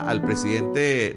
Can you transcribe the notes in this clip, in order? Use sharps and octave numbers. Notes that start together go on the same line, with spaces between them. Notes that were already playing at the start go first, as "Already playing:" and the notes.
Already playing: E3 D4
B3
F#3